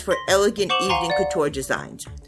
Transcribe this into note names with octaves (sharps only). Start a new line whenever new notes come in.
C6 A#6 B6
C5 F#5 C#6 D6 E7 F#7
F5 F#5 G#5 A#5 C6 C#6
D5 F#5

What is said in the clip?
for elegant evening couture designs.